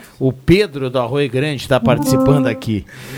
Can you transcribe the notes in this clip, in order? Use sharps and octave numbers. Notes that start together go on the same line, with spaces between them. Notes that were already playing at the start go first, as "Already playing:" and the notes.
A#3
D3
D4
C4